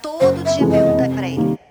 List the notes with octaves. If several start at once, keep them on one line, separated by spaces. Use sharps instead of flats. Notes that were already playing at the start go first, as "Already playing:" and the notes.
F#1 C5
E5
F2 C3 E3 G#3
D#5
C3
D#3 G3 A#3